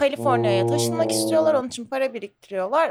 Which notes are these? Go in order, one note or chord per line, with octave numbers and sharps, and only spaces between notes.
A#2
A2